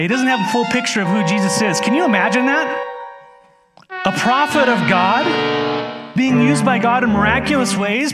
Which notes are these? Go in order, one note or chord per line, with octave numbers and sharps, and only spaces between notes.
F#4
A#5
A5
F5
B4 C#5 G5 A#5
F#4
A#2 G#3 A#3 D#5 A#5
A#4
B2 D3 A3 G#4 F#6
D3
G3
D#2
G3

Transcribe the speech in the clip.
He doesn't have a full picture of who Jesus is. Can you imagine that? A prophet of God being used by God in miraculous ways.